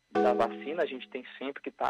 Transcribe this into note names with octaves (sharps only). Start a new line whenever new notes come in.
G#3 E4 G#4 B4 F#5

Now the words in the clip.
da vacina, a gente tem sempre que estar